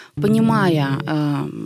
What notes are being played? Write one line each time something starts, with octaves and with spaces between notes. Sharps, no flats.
D3
C3
F#3
D3